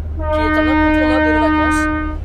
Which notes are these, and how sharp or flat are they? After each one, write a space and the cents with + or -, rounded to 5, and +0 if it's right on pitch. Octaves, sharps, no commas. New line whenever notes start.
D#4 -20